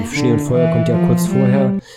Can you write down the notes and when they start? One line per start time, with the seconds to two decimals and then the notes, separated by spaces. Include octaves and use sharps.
0.13 D3
0.51 E3
0.91 F3
1.29 G3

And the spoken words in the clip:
dem Schnee und Feuer kommt ja kurz vorher.